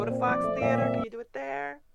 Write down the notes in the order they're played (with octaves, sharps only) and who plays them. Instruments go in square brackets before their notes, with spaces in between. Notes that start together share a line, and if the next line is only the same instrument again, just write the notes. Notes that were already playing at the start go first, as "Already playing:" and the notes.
Already playing: [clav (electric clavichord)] A#2
C4
[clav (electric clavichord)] F3 [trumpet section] D5
[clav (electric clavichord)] A3
[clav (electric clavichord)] A#2 [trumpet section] E5
[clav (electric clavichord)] C4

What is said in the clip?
go to Fox Theater? Can you do it there?